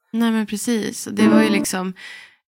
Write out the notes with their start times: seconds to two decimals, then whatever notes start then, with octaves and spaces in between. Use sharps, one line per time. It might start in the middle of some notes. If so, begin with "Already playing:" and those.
1.19 A3
1.25 E4
1.32 D4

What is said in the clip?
Nej men precis, det var ju liksom